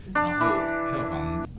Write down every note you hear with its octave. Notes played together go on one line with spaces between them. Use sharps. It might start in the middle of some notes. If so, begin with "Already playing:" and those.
D4
E3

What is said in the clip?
然后票房